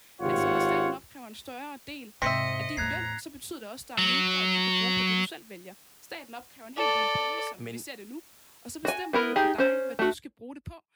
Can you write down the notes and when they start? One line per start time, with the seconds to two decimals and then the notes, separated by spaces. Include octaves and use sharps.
0.21 G#1 F4 G4 C#5 F#5
2.22 G#2 C3 C4 C5 D#5 E5 B6 C#7
2.77 E2 A2 A#5 F#6 G#6 C7
3.98 F#3
6.77 A4 D5
8.85 F#4 G#5
9.13 B3 E4 A#4
9.36 D#4 G4 G#4
9.58 C#4 C5
9.99 A3 F#4